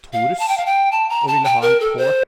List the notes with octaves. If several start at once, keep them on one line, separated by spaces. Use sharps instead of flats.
F5
A5
G5
F5
G5
A5
A#5
A5
G5
A#4
A4
C5